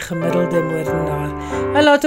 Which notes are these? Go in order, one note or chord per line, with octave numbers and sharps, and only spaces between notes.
C5
C3 A3 C4 D5
A4
C5
C5
C5
D2 D3 G3 D4 C5
G2 G3 C4